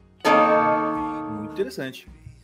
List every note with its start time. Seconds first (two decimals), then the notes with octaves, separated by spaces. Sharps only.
0.25 D#3 A#3 D#4 A4 C#5